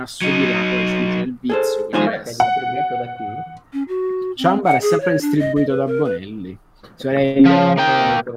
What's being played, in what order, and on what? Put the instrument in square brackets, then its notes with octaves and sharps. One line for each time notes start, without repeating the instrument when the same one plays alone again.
[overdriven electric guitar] F#3 D#4
[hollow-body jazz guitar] G#4 A4 C5
E2 G#3 D#4 F4 C5 G#5
[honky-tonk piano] F#5
[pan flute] C#4
F#4
C4
F#5
G#4
C#5
D4
D#5
D#5
B4
A#4
B4
[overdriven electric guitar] F3
A#3 G5